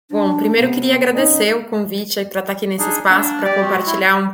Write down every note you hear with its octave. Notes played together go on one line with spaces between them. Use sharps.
D4
C3 B3
C#4 D#4
D4 D#4 G#4
A#3 D4
G4 D5
G#3 C4 F#4
E4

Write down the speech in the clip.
Bom, primeiro queria agradecer o convite para estar tá aqui nesse espaço para compartilhar um